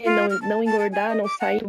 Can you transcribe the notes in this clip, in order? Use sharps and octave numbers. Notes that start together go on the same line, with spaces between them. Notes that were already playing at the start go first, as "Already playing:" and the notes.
F4
F6
A5
A5
A5
G#5
D#5
D6
F#5